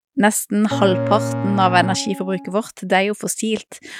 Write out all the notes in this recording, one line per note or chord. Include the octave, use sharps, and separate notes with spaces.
A#2 C#4